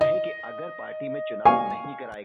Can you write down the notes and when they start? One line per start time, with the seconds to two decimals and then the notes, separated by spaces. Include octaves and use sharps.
0.01 D#5
1.45 F5 G#5 C#6